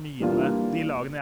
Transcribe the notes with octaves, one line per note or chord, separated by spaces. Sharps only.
E3 G3 A#3 D4 F4